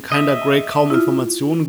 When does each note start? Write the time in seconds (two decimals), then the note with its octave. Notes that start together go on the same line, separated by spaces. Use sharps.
0.12 D#5 E5
0.90 E4 F4